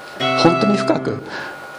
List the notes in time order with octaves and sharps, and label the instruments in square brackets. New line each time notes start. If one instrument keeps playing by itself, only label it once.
[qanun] C3 F#5 C#6 [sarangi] E5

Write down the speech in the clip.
本当に深く